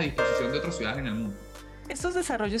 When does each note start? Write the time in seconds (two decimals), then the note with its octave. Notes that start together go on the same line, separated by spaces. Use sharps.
0.18 A#4 C5 D5 D#5